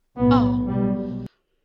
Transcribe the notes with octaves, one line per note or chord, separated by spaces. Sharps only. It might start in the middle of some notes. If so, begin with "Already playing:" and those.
B1 A2 B3
B1 B2 G3